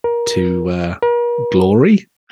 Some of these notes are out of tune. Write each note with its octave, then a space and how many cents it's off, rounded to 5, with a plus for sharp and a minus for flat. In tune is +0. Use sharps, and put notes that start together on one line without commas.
A#4 +25
A#4 +45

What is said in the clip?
to uh, glory.